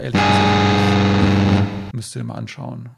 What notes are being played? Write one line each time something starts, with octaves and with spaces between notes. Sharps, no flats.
G2 G#4